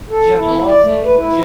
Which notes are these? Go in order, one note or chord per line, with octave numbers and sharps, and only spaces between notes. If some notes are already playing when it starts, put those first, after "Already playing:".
A4
E4
D5
A3
B4
E4